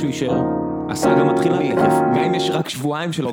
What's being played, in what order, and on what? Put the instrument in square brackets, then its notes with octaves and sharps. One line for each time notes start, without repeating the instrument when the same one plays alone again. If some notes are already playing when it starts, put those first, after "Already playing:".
Already playing: [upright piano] E2 C#3 F3 A#3 D#4
E2 C#3 F3 A#3 D#4
D#3 F#3 A#3 C#4 F4
D#3 F#3 A#3 C#4 F4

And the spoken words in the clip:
שהוא יישאר? הסאגה מתחילה? תכף. גם אם יש רק שבועיים של?